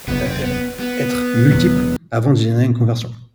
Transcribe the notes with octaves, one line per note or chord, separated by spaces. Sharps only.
F#1 E2 C3 B3
C4
B3
B3
E1 E2 C3 F#3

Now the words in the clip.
euh, être multiple avant de générer une conversion.